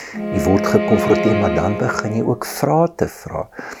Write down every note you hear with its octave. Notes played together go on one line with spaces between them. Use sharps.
F3 G#3